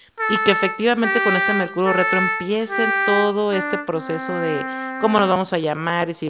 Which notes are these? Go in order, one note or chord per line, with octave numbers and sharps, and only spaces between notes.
A4
G4
A4
G4
D4
C4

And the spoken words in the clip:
y que efectivamente con este Mercurio retro empiecen todo este proceso de cómo nos vamos a llamar y si